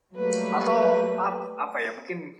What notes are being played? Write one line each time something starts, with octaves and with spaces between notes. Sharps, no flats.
F#3 G3 A3 A#3 B4